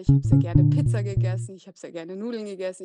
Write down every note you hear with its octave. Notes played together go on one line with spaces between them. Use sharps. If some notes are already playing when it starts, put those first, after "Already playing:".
C#3 C#4
A2
C#3 C#4
A#2 D3 D4
A#2
A#2